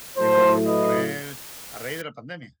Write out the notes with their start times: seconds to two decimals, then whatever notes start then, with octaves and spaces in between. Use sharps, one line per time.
0.17 A2 F#3 A3 E4 A4 C5
0.67 B4 D#5